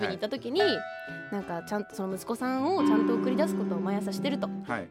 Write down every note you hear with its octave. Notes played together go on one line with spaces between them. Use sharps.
E5 F#5 A6
G3 D4 F#4 C6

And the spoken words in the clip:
ライブに行った時になんかちゃんとその息子さんをちゃんと送り出すことを毎朝してると。はい。